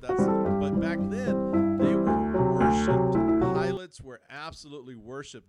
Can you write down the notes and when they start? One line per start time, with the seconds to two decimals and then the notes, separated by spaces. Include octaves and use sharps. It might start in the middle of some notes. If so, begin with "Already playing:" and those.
0.09 F#4
0.19 E3 G3 C4
0.28 A4
0.45 G2 G4
0.73 E3 G3 C4
0.99 G2
1.26 E3 G3 C4
1.53 G2 E4
1.80 E3 G3 C4 E4
2.07 D2
2.34 C3 F#3
2.60 D2
2.88 C3 F#3
3.15 D2 E4
3.28 E4
3.41 C3 F#3 F#4
3.55 G4